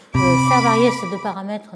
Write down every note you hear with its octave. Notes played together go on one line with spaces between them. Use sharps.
C3 B5 D6